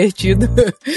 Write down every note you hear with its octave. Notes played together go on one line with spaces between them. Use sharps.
A#1